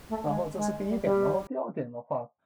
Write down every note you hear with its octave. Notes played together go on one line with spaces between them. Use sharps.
A3
G#3
G#3
G3
G3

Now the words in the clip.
然后这是第一点，然后第二点的话。